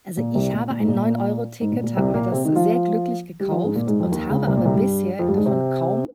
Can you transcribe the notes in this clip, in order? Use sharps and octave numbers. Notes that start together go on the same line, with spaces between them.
A#2
C2 C3
A#2
A#2
G#2
A#2
G#2
A#2
A#2
C2 C3
A#2 A#3
C3 C4
D#3 D#4
F3 F4
G3 G4
F3 F4
G#2 G#3
A#2 A#3
G#2 G#3
F2 F3
D#2 D#3
C#2 C#3
C2 C3
A#2
C2 C3
G2 G3
F2 F3
G2 G3
G#2 G#3
C3 C4